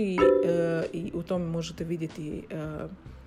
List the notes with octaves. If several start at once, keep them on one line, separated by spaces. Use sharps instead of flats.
D4 F#4 G4 B4 C5